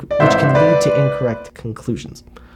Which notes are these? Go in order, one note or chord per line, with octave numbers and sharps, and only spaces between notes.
D5
G#1 G#2 E3 C5 E5
B4 D5